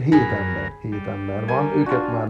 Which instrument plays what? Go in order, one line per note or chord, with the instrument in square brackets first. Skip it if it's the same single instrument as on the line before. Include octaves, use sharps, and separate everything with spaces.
[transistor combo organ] F#2 A#4 [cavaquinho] G#4 B5
[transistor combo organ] G3
[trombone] A#4 [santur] G#5
[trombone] D4 [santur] F4 F#4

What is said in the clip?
hét ember, hét ember van, őket már